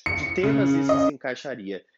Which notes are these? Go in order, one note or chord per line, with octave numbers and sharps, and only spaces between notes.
C#7
C#3
D#5